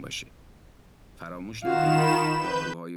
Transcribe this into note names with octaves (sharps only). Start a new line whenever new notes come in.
D#3 F4 F#4 F5 E7
B5
B4 G6